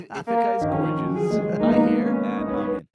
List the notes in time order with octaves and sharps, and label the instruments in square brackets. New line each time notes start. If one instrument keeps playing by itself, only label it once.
[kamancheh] A#3
[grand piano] D#3
[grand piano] F3 [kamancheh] C#4
[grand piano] F#3
[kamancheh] G#4
[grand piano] G#3
[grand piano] A#3 [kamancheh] D#4
[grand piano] B3
A#3
[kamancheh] C#4
[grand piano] D#4
[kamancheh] B3 [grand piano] C#4